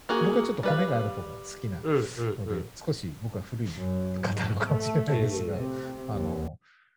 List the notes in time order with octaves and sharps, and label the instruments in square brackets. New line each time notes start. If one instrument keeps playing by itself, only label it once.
[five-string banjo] A#3 F#4 G#4
G3 B4 F5
[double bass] F#2
G#2
A3
C3
D#2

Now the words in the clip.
僕はちょっと骨がある方が好きなうんうんので、うん。少し僕は古い方なのかもしれないですが、えあの、